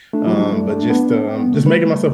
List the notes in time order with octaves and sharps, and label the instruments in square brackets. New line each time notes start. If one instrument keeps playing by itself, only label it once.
[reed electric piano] A3 [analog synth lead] D4
[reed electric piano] F#3 [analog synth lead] E4
[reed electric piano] G3
[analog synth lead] D4
[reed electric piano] A3
A3
B3
[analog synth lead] C4
B3
A3
[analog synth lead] G3 [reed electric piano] B4
[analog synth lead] A3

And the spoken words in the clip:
um, but just um, just making myself